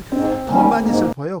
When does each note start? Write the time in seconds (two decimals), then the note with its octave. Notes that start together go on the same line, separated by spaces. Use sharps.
0.12 G#2 C4
0.48 D#3 G3 A#3 C#4
0.86 G#2 A#3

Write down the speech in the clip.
더 많이 슬퍼요.